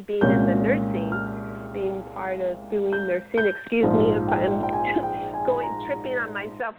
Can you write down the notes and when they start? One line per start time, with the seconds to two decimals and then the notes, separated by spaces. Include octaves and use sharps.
0.21 C2 A#2 G#3 C#4 G6
1.12 F6
2.93 G6
3.38 G6
3.83 A#1 G#2 F3
4.28 G5
4.63 G5
4.73 G#5
5.03 G5
5.34 G#5
5.52 G#5
5.63 A#5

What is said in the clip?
being in the nursing, being part of doing nursing. Excuse me if I'm going tripping on myself